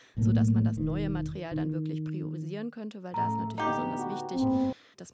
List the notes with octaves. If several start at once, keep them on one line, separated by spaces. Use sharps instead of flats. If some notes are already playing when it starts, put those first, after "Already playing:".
B1 A2 A3 A#3
E1 D#3
D#3
A2 C#3 A3 A#5
D3 B3 D#4 G4 A#5
F#4
F#1 G#2 B3 C4